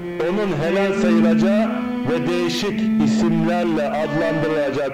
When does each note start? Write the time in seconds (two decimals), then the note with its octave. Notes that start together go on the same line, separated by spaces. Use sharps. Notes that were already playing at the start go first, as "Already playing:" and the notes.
Already playing: F3
0.61 G3
0.95 A3
1.63 B3
2.64 A3
4.00 D4